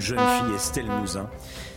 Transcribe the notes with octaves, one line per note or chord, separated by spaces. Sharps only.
B3
B3